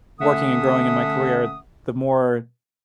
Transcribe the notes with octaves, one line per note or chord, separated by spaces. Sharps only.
D3 A3 C#4 E5 F#5 D#6